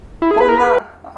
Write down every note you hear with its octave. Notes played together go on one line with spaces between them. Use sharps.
E4
G#4
B4
A#4
B4